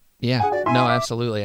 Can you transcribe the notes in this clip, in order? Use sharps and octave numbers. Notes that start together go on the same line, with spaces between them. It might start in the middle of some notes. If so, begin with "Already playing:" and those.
G#4 F#5 G#5
F#4 D5
E4 E5 G#5 C6
E5 D6